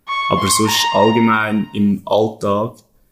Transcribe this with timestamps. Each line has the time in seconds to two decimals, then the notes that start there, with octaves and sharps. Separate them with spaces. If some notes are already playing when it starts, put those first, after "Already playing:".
0.08 C#6
0.37 C6
0.65 A#5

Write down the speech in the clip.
Aber sonst allgemein im Alltag